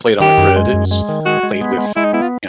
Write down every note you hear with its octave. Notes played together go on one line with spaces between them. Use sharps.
D#3 G4
F#2
G#3
F#2
G#3
D#3
G#3 F#4
G#3
B3
G#3
G#3 E4
D#4
B3 E4
F4